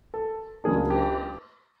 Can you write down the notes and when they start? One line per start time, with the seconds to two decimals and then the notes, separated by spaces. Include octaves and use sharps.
0.14 A4
0.64 C#2 C#3 F#3 A#3 D4 G#4
0.90 G4